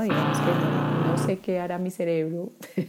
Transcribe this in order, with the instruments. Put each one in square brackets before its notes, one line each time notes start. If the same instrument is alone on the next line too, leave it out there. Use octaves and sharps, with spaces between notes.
[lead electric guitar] A#2 D3